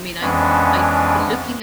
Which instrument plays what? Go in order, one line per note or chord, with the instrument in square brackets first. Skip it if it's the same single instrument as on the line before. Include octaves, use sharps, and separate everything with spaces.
[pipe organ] F2 E3 G#3 B3 C#4 D4